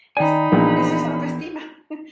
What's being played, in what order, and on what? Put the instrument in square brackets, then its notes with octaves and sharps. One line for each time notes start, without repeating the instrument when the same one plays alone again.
[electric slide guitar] D#3 G#5 [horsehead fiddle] D#4 B5 [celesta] D5 G5 A#5
[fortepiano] A#1 [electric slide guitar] E3 B3